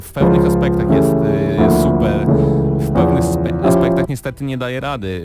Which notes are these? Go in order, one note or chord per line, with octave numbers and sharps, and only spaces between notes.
C#2 C#3 F3
C#3 E3 A3 C#4 G4
D2 D3 F3 A#3 E4
C#2 C#3 E3 A3
E2 C#3 F3
F3 C#4 E4 G4